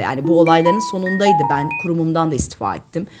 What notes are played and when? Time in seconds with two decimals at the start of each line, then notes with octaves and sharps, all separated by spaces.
0.25 E4
0.47 D7
0.66 B5
1.06 A#6
1.26 G#5
1.43 A#5
1.71 D#7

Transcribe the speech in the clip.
Yani bu olayların sonundaydı. Ben kurumumdan da istifa ettim.